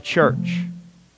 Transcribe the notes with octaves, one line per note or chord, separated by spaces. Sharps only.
A3
C3
F3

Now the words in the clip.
church.